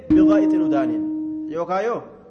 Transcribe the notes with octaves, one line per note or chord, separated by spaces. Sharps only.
D#4